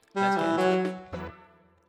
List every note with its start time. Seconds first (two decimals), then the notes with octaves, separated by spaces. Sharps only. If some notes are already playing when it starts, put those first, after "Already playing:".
0.16 G3
0.37 E3
0.57 F#3